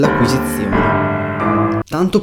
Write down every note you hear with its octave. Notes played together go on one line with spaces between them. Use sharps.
D#2 D3 G3 C4
G#1 F#2 D3 G3
A1 G#2 E3 D6